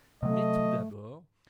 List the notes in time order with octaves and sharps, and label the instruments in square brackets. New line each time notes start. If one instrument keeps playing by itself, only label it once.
[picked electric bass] C3 F#3 [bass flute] A3 [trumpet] D#5